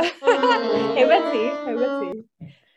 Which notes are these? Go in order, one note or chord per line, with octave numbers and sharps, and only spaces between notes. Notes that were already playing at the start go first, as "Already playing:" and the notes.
C#4
C4
A#3
A3
G#3
A3
A#3
D#4
E4
D4
C#4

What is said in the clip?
Hmm. hebat sih hebat sih